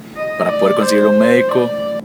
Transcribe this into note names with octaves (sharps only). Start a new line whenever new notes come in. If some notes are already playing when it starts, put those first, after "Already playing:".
D#5
D5
C5
D5